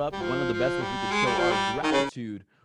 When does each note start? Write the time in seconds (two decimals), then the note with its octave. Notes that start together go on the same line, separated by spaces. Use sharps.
0.12 G3
0.21 F3
0.52 F3
0.82 G3
1.11 G#3
1.26 G3
1.38 F3
1.51 G3
1.83 D#3
1.92 C#3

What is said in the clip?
up, one of the best ways we can show our gratitude